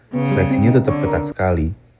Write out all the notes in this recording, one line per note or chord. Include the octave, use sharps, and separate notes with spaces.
C#3 B3
G3
C4
D#4
D3 C#5
A#4